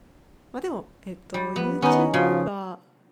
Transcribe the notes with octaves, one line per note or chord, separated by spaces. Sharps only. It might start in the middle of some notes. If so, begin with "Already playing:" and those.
G3
F3 B3
D#3 B3 C#4 D#4
C#3 F3 F#4